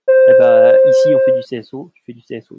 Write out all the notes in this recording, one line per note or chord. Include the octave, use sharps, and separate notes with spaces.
C5